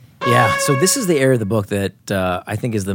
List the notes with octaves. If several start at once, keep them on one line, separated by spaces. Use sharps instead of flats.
C#5